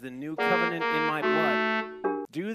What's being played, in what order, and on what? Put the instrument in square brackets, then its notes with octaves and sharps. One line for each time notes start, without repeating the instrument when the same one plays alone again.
[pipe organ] A#3 [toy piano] G#4 B4 D5 F#5
[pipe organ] A#3
[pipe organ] A3 [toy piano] D#4 F#4 A4
[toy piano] D4 G4 A#4